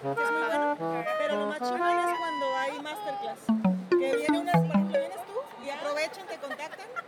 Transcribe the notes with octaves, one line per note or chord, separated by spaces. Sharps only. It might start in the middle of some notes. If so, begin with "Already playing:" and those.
C#3
A#4
D4
E3
D#5
G#3
B3
F4
B5
A3
F#3
F4
A#4
D4
E3
G3
C#5